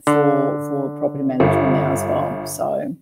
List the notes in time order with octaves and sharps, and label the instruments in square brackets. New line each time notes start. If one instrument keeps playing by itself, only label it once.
[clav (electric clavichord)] D3
[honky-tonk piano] G1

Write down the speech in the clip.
for for property management now as well. So,